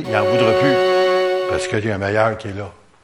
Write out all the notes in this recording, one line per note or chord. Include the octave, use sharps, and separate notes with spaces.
F#4 C#5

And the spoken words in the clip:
Il n'en voudra plus parce qu'il y a un meilleur qui est là.